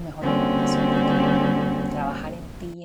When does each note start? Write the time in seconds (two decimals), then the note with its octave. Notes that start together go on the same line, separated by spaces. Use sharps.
0.21 D3 G3 A#3 C4 C#4 F#4